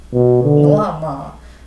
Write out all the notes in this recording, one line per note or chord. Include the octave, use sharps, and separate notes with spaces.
B2
D3